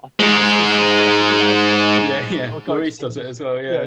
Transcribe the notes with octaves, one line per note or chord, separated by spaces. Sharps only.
G#2 G#3